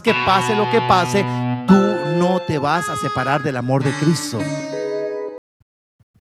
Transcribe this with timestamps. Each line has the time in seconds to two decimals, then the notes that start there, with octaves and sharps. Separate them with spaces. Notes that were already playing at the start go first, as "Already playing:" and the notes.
0.07 B2
1.69 F4 C5 A5 E6 F#6
2.75 G#4
3.81 D3 C#4 D4
4.39 D3 C#4 D#4 D#5
4.73 G#4 B4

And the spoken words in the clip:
que pase lo que pase, tú no te vas a separar del amor de Cristo.